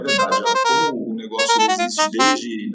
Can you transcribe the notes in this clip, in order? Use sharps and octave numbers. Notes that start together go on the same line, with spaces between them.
C#5
C5
C5
A#4
C5
A#4
C#5
A#4
A4
F#4
F4
D#4
C4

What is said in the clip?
verdade, como o negócio existe desde